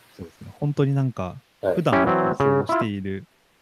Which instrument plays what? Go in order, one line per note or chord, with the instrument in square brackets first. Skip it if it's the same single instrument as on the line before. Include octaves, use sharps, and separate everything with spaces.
[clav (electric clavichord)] C#4 E4 G4
E3 F#3 C4
C#3
E4 F4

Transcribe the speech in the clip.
そうですね。本当になんか、普段の放送をしている